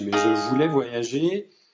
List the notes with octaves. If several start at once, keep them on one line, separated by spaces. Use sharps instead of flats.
D#4 G#4 D#5 F5